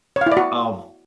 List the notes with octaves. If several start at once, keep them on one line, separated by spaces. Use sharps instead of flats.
C#5
F5
E4
D5
F#4